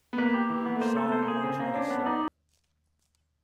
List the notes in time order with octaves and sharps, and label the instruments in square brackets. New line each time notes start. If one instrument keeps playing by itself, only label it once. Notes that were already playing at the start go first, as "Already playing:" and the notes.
[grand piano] B3
[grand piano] A#3 [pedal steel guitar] B4
[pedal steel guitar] G4
E3
B3
[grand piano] A3
[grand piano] A#3 [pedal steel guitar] C5
[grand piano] A3 [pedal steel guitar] A4
[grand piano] B3
[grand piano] A#3 [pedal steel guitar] C5
[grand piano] A#3
[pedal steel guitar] G#4
[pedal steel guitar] C#3 [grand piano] C4
[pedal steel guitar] A#3 [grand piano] C4
[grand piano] C#4 [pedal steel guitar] D4
[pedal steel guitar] B3
[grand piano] D#4 [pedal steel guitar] D5